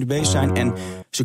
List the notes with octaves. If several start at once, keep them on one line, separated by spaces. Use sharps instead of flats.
F#2